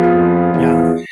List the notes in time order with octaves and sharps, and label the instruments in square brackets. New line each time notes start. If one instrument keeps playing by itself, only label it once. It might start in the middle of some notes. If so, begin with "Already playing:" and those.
Already playing: [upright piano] F3 B3 F4 G#4
[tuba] F2
E2